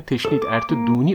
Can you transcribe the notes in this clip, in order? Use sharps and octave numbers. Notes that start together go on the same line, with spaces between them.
A4
D6
A#3